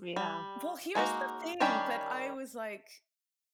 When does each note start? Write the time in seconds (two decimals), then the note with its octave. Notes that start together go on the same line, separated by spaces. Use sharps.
0.16 G3
0.95 G#3 A#3 D#4 F#4
1.60 D#3 G3 C#4 D4 G4